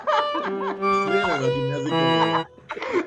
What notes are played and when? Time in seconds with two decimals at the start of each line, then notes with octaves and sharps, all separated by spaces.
0.10 D5
0.43 G3
0.79 G3 D6
1.10 F5
1.43 B4
1.89 E3 B5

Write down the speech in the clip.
sí, me imaginé así como.